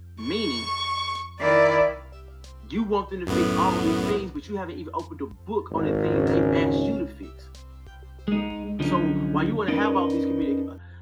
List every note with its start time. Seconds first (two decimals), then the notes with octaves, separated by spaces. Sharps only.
0.22 C#6
1.40 D#3 E4 D5
3.27 F#2 A2 B3
5.71 G#1
6.09 C#2 G#2 C#4
8.28 G#3 D#4
8.80 D3 F3 F#3 C#4 D#4
9.68 C#4 D#4 A#4 B4 D5 D#5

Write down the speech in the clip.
Meaning, you want them to fix all these things, but you haven't even opened a book on the things they've asked you to fix. So while you want to have all these communic-